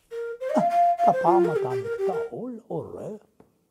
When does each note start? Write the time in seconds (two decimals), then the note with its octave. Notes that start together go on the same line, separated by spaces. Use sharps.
0.12 A#4
0.41 C5
0.50 D#5
0.60 F5
0.70 F5
0.98 F5
1.13 C5
1.26 F4
1.45 A#4
1.56 G4
1.70 G4
1.84 A#4
1.98 G4
2.13 A#4